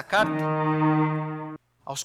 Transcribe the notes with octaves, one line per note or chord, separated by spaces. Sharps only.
D#3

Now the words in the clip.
carta, aos